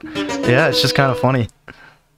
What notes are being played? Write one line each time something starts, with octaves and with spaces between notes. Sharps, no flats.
D#4
G3 D4
A#3 C#4
B3 E4
B3
B3 D#4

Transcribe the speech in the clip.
Yeah, it's just kind of funny.